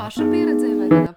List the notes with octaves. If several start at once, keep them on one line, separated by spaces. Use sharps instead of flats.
B3 D#4 G#4
E3